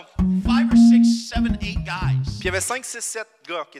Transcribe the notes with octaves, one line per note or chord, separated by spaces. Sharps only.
F#3
A#3
A#3
A#3
G#3
F3
D#3
C3
G#2
F#2